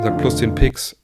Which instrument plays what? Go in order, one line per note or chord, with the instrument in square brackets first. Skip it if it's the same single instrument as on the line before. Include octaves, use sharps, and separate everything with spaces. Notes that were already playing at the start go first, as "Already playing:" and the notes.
Already playing: [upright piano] F4 F5
F1 F2 D3